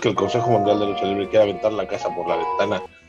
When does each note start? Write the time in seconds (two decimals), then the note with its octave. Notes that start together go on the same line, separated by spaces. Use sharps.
0.16 F4 F#4 A#4 D#5
0.64 A#3 C#5
2.00 G#5
2.29 F#4 A#4 B4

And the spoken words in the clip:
que el Consejo Mundial de Lucha Libre quiera aventar la casa por la ventana